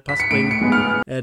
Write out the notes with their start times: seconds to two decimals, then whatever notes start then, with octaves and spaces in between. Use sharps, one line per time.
0.09 B6
0.20 C#7
0.31 A2 D7
0.51 C#7
0.61 G#3 B3
0.72 F6